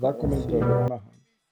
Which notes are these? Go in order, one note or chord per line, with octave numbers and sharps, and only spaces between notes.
B1
B2 G3 B3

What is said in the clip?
Vai cara, comentando aí, vai narrando.